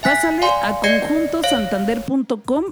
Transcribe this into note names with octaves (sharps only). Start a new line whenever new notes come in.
E5 G#5 F#6 B6
D5 F5 G#5 C6
D5 D#5 G#6 A#6 C7 C#7
C#5 F5 A#6